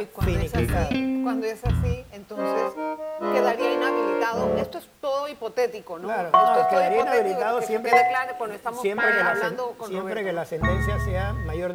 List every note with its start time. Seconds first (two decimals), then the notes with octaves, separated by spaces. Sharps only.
0.21 E1 A1
0.55 E2 A#2
0.68 F1 C2 G2
0.91 B3 C4
1.65 A#1 E2
2.37 G3 C#4 C5 D#5
2.77 D#4 A#4
2.97 D#4
3.21 G#3 D4 F4 B4 D#5 E5
3.59 D4 F4 A#4 C5 C#5
4.33 D2 G#2 F#3 A3 D4
6.34 E5 F#5 C#6
7.93 F#5
8.97 A#3
10.61 C#2 A2 C#6 A#6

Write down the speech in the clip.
y cuando es finiquitado. así- cuando es así, entonces quedaría inhabilitado. Esto es todo hipotético, ¿no? Claro, Esto no, es todo quedaría hipotético, inhabilitado que siempre, quede claro cuando estamos siempre eh, que la, hablando sen- con siempre Roberto, que la sentencia sea mayor